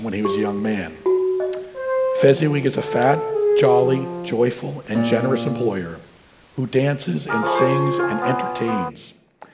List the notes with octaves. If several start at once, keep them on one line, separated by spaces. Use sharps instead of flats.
G4
F#4
D#5
C5
F3
A4
G#4
F3
A#2
G#4 A#4 D5
F3 A4 C#5 B5
C5 C#5
F4 G#5
B3
B3